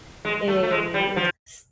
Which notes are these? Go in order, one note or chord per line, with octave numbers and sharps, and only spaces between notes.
G#3
A3
A3
G#3
G3
F3